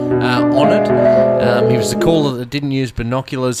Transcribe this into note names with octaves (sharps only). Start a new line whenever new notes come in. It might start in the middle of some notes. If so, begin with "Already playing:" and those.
Already playing: B2 D4
B2
D4
E5
G#3 F5
B2 E5
D5
E5
G#3 C5
C5
G#3 B4
A4
G#3
G#4
G#3
F4